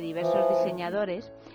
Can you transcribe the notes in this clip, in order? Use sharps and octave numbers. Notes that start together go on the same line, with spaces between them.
E3 F3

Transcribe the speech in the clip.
diversos diseñadores